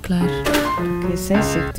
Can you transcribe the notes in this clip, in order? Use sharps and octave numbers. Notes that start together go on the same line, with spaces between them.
C#3
D4
C6
F3
F#3
C#2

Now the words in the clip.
klaar? Oké, zij zegt